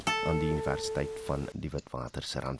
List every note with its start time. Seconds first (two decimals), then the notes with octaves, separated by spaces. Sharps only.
0.07 A4